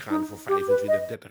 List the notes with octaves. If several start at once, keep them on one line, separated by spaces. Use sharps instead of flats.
D#4
G4
B4
D#5